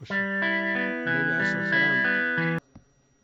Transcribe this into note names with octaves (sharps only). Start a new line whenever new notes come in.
G3
E4
B3
E3
G3
E4
B3
E3